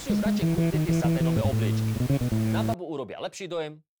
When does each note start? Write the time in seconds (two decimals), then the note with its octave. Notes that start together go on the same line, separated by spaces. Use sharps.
0.09 G#3
0.26 G#3
0.42 E3
0.58 E3
0.74 D#3
0.89 E3
1.04 E3
1.20 E3
1.36 A2
1.44 G#2
1.53 A2
1.96 A2
2.00 B2
2.10 C#3
2.21 B2
2.32 A2